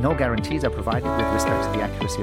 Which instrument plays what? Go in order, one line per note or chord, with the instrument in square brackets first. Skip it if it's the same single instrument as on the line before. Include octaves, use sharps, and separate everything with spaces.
[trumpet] C#4 [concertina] E4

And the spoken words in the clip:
No guarantees are provided with respect to the accuracy